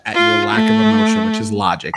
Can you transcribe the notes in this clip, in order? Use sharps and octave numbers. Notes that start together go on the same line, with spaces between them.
F4
A3